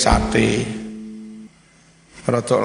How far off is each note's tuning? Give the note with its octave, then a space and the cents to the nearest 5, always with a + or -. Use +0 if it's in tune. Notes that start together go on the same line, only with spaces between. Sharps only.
A3 -25 E4 +0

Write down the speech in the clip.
sate. Rodok